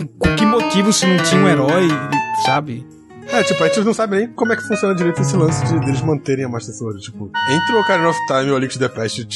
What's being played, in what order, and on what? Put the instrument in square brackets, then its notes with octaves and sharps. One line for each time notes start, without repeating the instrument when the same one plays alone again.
[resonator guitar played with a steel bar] D#3
D4
D#4
C4
E3
D3
C#3
G#2
A5
G5
[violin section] C#5
[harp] F#6
D#5
B4
C#3
C#3
G#1
B2
E7
[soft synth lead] A#5 [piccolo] F#6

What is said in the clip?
com que motivo se não tinha um herói sabe É, tipo, a gente não sabe nem como é que funciona direito esse lance de deles manterem a Master Sword. Tipo, entre o Ocarina of Time e o Link to the Past